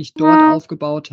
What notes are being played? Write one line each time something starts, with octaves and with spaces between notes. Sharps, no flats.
D#4